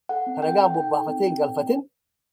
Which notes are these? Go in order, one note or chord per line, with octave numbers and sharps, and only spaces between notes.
A4 F#5
C4
A4 G5
A4
D#4 G5
D#4
C4
F#4
A4
C4